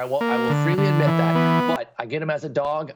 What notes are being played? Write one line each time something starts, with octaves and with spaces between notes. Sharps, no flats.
A#3
D3
D3
E3
B3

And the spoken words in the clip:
I will I will freely admit that. But I get him as a dog.